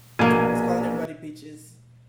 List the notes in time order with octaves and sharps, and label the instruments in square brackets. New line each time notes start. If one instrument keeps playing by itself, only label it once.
[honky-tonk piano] A#1 G#6 D#7 [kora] B2 A#3